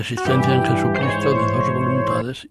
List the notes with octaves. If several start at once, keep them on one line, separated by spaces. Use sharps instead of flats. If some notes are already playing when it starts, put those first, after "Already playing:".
F#4
G2 E3 G4
G#2 E3 C5 C#5
C5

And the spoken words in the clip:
existencia en Jesucristo de dos voluntades